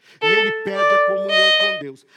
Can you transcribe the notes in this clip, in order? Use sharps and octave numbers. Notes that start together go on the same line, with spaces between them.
A4
D5
D#5